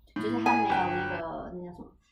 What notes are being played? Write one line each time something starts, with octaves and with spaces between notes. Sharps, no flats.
A2
G#5
G1 G5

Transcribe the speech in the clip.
就是他没有那个那叫什么